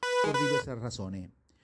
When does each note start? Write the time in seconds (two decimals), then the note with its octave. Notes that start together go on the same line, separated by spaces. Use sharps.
0.03 B4
0.13 B4
0.24 G#3
0.35 B4